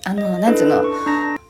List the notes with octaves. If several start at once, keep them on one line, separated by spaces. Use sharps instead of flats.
D#5
C#4 D4 E4 A4 B4
C#6
D4 A5 A#5 A#6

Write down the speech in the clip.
あのなんていうの